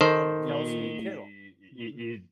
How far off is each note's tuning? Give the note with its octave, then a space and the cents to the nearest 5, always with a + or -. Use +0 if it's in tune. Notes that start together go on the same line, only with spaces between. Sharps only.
D#3 +0 A4 +0 C5 +0